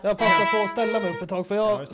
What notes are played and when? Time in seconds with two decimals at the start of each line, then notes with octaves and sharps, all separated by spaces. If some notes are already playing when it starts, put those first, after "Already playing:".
0.22 E4
0.77 A#4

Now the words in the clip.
Jag passar på att ställa mig upp ett tag för jag Ja, har det.